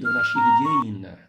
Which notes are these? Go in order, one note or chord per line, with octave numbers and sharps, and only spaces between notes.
F6
A#5
C#6